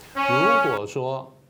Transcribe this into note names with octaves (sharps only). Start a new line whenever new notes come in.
C#4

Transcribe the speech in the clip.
如果说